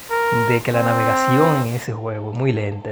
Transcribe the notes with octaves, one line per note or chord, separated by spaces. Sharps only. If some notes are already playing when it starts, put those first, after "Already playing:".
A#4
C4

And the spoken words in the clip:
de que la navegación en ese juego es muy lenta.